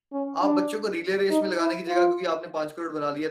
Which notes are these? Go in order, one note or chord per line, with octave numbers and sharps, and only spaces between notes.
C#4
D4
D#4
E4
F4